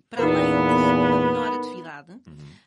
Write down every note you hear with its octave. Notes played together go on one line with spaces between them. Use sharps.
E2 A#2 B3 D#4 A#4 B4